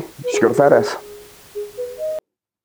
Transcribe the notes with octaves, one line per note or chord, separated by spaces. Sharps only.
B4
G#4
F#4
G#4
G#4
B4
D#5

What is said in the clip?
You should go to Fat Ass.